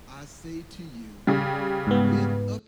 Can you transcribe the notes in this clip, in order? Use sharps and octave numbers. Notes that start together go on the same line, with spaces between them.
C#3 G3
G#2 B3